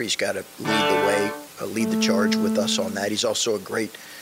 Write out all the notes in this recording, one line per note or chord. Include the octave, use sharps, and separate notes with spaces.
D3 A3 D4
A3